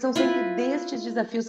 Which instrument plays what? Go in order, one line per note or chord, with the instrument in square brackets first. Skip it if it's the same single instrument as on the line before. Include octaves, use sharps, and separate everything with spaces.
[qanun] E4 F4 B4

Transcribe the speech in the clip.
são sempre destes desafios